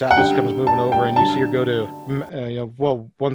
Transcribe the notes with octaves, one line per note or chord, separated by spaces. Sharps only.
F#5
F#2 D3 G3 G5
A5
G5
G2 D3 F#3 A5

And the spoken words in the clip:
Atlas comes moving over, and you see her go to, uh, you know, well, one